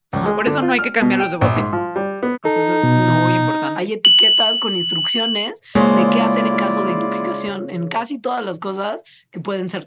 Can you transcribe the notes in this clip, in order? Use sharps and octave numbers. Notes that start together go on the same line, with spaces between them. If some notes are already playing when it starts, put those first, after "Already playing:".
C#2
G#3
D3
F4
F6
B2
G5
A#1
G#2
F3
G3
B3
D#4 A4
B2
F#7
C#3 G#3 A#3 D4 E4 F4 C5 D5